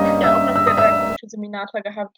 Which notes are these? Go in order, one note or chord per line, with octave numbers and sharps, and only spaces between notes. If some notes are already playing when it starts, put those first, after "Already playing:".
Already playing: G2 G3 A#3 C#4 D#5 D#6
E5 E6
E6
D#6
E5 E6